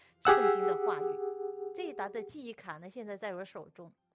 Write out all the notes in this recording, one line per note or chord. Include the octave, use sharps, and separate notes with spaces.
G4 G#4 F#5 E6